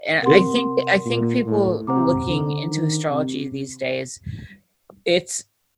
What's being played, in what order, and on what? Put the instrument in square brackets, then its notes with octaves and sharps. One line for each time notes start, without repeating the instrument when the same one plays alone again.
[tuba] C3 [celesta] A#4 F#5 C6
[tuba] A#2
A2
[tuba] C3 [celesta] C5 F#5 A#5 D6
[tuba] D3
D#3
C3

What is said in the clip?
And I think I think people looking into astrology these days, it's